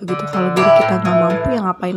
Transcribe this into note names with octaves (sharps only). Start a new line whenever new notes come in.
D3
D3
A2 E4 G4
A2
E3
A2